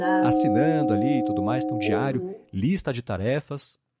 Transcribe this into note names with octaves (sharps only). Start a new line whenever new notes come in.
D#4 C5 F#5